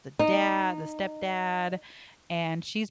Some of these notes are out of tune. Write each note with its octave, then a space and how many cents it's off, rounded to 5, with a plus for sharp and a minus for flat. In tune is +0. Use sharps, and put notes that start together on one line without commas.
D#4 -15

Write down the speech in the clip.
the dad, the stepdad, and she's